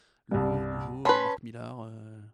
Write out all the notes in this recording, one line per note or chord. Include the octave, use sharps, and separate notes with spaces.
C2 G2
C#4 B4 A5 B5 C6